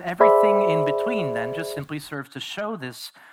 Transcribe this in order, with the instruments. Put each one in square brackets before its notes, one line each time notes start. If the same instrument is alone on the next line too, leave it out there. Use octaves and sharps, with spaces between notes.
[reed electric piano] G#4 C5 D5 E5 B5